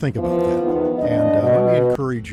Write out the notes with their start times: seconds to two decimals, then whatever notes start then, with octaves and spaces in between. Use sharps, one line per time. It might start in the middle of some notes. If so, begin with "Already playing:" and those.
0.17 E3 F3 B3
0.62 E2 D#3 B3
0.99 F2 D4 D#5
1.41 B2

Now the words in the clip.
think about that. And uh, let me encourage